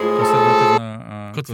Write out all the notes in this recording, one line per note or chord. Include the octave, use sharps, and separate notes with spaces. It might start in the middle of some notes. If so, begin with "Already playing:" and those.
Already playing: A2 F3 G#3
A4